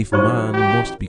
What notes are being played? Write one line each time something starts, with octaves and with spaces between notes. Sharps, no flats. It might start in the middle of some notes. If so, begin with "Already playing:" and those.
A1 F#3 D#4 C5 C#5 C#6
G4